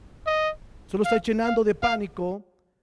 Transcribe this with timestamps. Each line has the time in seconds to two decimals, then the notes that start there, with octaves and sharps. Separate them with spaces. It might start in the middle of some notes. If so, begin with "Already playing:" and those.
0.27 D#5
1.05 F5
1.44 F5
1.83 F5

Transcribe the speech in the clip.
Solo está llenando de pánico.